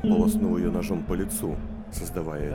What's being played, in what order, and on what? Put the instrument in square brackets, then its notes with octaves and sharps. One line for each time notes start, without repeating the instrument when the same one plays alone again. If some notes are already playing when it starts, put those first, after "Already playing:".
[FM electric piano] G#3 A3